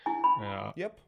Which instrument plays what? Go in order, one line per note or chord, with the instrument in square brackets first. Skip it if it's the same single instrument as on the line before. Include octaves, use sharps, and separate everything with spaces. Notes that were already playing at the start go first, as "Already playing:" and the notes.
[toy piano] E4 G#5
B5